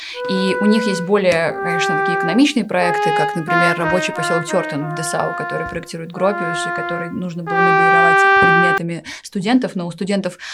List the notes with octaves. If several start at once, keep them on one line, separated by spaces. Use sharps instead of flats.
B4
G4
G#4
F4
D#4
F4
D#4
F4
F4
G4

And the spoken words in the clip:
И у них есть более, конечно, такие экономичные проекты, как, например, рабочий поселок Тёртен в Дессау, который проектирует Гропиус, и который нужно было мебелировать предметами студентов, но у студентов